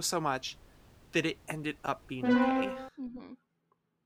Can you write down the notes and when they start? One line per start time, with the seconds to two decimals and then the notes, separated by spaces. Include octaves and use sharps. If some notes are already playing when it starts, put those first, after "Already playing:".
2.23 B3
2.28 B4
2.34 C4